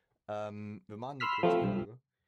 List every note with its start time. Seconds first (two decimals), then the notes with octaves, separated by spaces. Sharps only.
1.20 B5 C6 E6 F6 B6
1.43 F3 A3 C4
1.61 B1 G2